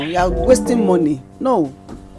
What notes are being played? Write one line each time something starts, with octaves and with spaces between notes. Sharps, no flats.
E1
G#1 D2 B2
G#3 D4
A#2 F#3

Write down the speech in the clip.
you are wasting money no